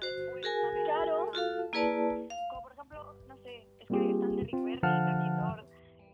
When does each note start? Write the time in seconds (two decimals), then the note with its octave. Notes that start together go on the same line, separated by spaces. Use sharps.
0.02 F#4 C5
0.43 F#4 G#4 A#4 G#5
1.33 F4 F#4 A4 F5
1.73 A#3 E4 G#4 B4 D5 A5
2.30 F5
3.90 G3 A#3 C4 F4 G4 G#4
4.53 C4 F4
4.83 D3 F3 F5 F#5 A5 F6